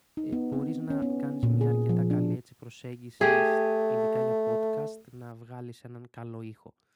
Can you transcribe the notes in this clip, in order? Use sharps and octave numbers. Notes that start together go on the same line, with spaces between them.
D#4
B3
C4
C#4
B3
A#2
G#4
F3
D4
A3 G4 G#4